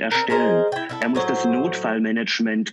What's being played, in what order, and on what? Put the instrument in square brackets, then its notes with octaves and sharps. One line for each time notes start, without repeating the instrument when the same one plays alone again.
[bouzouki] C4 A#4
G#4 A#4 C5 D#5
E4 G5
E4 F4 A4
A2 F#3 C5